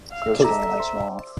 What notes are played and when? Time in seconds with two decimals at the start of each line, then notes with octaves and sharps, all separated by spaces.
0.12 F5
0.45 A4 E5 A#5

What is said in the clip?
ろしくお願いします。